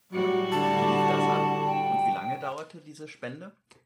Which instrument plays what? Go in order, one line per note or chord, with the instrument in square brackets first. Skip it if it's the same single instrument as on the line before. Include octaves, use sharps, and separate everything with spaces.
[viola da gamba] A2 G3 F#4 [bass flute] F#3
[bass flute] D3 [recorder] A5
[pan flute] G5